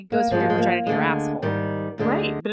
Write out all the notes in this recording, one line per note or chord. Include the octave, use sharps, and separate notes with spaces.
A#3
G#2 F3 G#3 C4
A#3
G#3
A#3
D2 D3 G#3
G#2 D#3 G3
D2 D3 G#3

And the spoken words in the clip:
it goes from your vagina to your asshole. Right, but